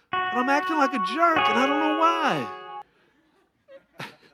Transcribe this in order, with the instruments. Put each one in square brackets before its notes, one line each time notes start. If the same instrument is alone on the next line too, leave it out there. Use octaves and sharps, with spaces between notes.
[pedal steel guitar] F#4
F#4 G#4 C#5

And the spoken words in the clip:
but I'm acting like a jerk and I don't know why.